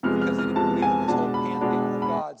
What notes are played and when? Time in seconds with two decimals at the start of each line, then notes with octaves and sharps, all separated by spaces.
0.03 F2 C3 G#3 B3 F6
0.21 F6
0.39 F6
0.56 F2 C3 G#3 B3 A5
0.82 G#5
1.08 B2 G#3 D4 A5
1.34 B5
1.61 B2 G#3 D4
2.02 B5